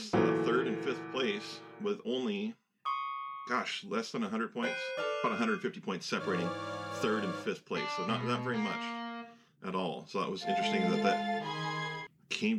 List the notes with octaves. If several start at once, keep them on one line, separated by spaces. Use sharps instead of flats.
A#2 D3 E3 F#3 A3 A#3
C6 C#6 D#6
C5 G5 B5 F#6 C7 D#7
A4 B4 D5 D6 F6 F7
G#2 E3 C#5 D5 D6 F6
D4
B2
A#3
G#3 F4 A4 F5 A6
D#3 G#4 B5 C6 G#6